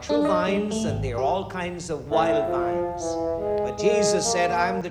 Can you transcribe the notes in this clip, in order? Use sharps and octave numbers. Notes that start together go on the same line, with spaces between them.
D4
D#5
G#3
A3
G#1
G4
A2
F3
E3
G#3
G#3
A#3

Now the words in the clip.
true vines and they are all kinds of wild vines. But Jesus said, I'm the